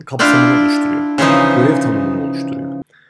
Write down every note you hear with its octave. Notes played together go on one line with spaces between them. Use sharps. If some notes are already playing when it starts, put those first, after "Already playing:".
D4 E4 F4 D5 G5
C#3 E3 F3 D#4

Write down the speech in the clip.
kapsamını oluşturuyor. Görev tanımını oluşturuyor.